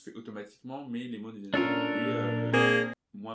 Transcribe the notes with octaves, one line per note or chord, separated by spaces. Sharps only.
A#2 C#4 D4 F4 A4 A#4
A#3 C4 D4 G#4